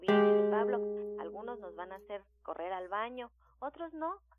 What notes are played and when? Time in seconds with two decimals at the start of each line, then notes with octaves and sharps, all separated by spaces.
0.08 G#3 G4